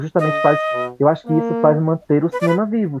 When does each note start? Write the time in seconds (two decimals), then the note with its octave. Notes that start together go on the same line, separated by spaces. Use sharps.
0.19 D3 D#5
0.72 B2
1.26 A#3
2.32 B4
2.41 D5
2.48 B4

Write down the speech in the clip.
justamente faz, eu acho que isso faz manter o cinema vivo,